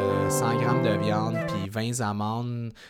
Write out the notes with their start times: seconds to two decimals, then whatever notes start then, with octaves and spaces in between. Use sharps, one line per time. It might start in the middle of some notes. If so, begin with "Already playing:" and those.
Already playing: G3 B3 C5
0.10 D3
0.30 C3
0.51 D3
0.64 F#3
0.72 E3
1.33 E5
1.42 D5
1.48 C5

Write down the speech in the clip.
100 grammes de viande, puis 20 amandes,